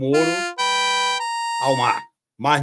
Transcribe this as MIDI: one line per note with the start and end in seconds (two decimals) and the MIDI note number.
0.14 0.48 65
0.59 1.18 71
0.59 1.18 79
1.20 2.00 82